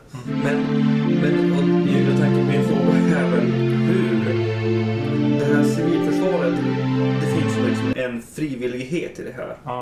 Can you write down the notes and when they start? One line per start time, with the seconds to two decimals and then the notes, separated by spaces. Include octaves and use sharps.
0.23 D3 A3 C4 A4
1.02 F3 D4 F4
1.80 C3 G3 F4 A4
2.59 F3 A3 C4 A4
3.36 C3 A3 F4
4.15 A2 A3 F4 A4
4.93 C3 A3 D4 A4
5.72 F3 D4 G4
6.50 C3 G3 C4 A4
7.29 A2 A3 C4 A4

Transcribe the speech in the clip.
Mm. Men, men och jag tänker min fråga är väl hur det här civilförsvaret det finns ju liksom en frivillighet i det här Ja.